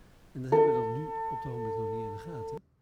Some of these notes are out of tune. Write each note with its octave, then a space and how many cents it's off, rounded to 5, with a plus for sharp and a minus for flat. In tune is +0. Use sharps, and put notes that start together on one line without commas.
A4 +30